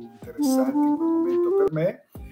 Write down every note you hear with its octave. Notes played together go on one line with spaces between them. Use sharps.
D4
C4
C4
D4
E4
F4
G4